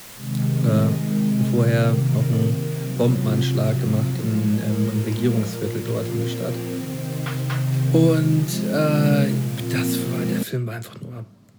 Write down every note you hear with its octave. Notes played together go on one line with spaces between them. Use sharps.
C3 D#3 G#3
C3 D#3 A#3
C3 F3 F#3
A#2 F3 G#3
A#3
A#2 F3
C4
C3 D#3
A#3
C3 F3 G#3
A#3
A#2 F3 C4
A#3
G#3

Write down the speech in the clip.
äh, und vorher noch einen Bombenanschlag gemacht in, ähm, im Regierungsviertel dort in der Stadt. Und äh, das war, der Film war einfach nur